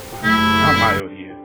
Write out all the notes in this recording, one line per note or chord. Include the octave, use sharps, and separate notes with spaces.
F#1 A3 E4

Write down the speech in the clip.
A maioria.